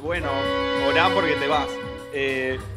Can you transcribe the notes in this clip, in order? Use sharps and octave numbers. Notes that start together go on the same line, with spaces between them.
C#4 B4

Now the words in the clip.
Bueno, orá porque te vas. Eh,